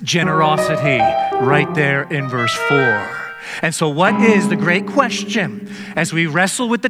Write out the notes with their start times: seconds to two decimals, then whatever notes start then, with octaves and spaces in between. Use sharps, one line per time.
0.22 F#3
0.43 D5
0.58 D#5
0.84 E5
0.99 G5
1.32 G4
1.51 F3
2.19 D#5
2.37 E5
2.57 A#4
2.78 G5
4.06 G2 C3 G#3 B5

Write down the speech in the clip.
generosity, right there in verse 4. And so, what is the great question as we wrestle with the